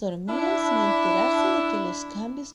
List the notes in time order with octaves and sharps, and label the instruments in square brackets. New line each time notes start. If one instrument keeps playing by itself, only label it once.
[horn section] D4 E4